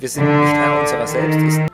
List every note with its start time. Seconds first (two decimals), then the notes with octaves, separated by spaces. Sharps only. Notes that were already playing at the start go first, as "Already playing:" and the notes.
0.17 D3
1.04 D#3